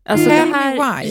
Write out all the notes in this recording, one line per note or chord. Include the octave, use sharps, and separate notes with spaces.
D#3 F4